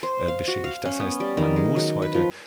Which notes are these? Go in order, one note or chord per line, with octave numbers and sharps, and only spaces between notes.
C5
F5
F#4
F5
C#4
B3
G3
D#3
G#3
F#3
B4
F3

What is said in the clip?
äh, beschädigt. Das heißt, man muss heute